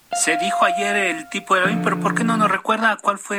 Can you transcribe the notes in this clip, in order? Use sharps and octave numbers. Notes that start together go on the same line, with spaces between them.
F5
D3 F3